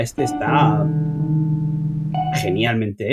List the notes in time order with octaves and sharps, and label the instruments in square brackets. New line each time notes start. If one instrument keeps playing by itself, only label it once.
[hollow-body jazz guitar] D4 F#5
[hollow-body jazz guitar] C2 D3 A4 [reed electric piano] D#3
[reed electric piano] D#3
[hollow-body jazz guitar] F#5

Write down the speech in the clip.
este está genialmente